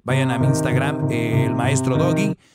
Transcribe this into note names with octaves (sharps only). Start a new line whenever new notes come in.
C3
D#3
C3
D#3
C3
C3
D#3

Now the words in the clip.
Vayan a mi Instagram, eh, el maestro Doggy.